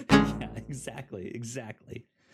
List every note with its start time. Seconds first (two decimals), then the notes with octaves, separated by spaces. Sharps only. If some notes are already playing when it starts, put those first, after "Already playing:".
0.10 A1 D3 G#3 C#4 G#4